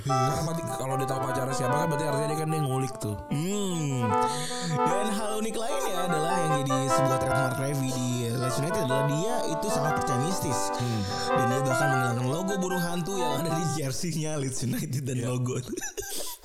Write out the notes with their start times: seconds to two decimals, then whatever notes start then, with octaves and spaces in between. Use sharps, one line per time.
0.09 G4 E5
0.29 E4
0.49 E4
0.69 G4
0.89 G4 D5
0.99 C5
1.09 E4 B4
1.19 A4
1.29 B3 B4
1.49 B3 C5
1.63 C5
1.69 D4 B4
1.89 D4
2.09 A3
2.29 G4
2.49 G4
2.70 G4
2.89 A3
3.09 D4
3.29 B3
3.49 B3
3.69 B3
3.89 B3
4.02 B4
4.09 B3 A4
4.29 B3
4.49 B3
4.69 B3
4.78 A4
4.89 G4 B4
5.09 C4
5.29 C4
5.49 C4
5.70 G4 A4
5.83 B4
5.89 C4
5.96 E5
6.09 G4 F5
6.29 C4 A5
6.49 C4 C5
6.69 C4 D5
6.89 E4 E5
7.10 C4 E5
7.29 E4 F5
7.50 E4
7.69 C4
7.90 E4
8.09 F4
8.30 F4
8.42 E5
8.49 A3 D5
8.69 A3 B4
8.89 A3 B4
9.09 A3
9.30 D4
9.50 A3
9.69 B3 A5
9.84 G5
9.90 G4 F5
10.09 B3 D5
10.29 D4 C5
10.50 G4 B4
10.69 B3
10.90 B3
11.10 G4
11.30 C4 C5
11.50 C4 D5
11.69 E4 F5
11.81 G5
11.90 G4 F5
12.10 C4
12.29 E4
12.49 C4 G5
12.70 C4 G5
12.89 G4
13.10 B3
13.19 A5
13.29 E4 B5
13.50 G4